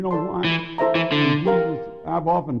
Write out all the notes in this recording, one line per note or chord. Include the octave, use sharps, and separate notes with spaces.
A4 D5 A5 C6
E3
E4 A4 C5 E5 A#5
E3
D3
G4 A#4 F5